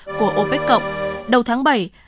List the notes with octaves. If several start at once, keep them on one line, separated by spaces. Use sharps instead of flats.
D#2 G3 D5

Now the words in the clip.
của OPEC cộng. Đầu tháng 7,